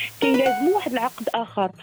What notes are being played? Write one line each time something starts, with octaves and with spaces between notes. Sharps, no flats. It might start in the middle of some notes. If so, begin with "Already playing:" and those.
A#4
B4
F#5